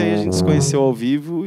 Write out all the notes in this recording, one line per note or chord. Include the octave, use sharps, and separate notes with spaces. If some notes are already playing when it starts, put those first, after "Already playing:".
Already playing: G#2
F#2
F3
D#3
C#3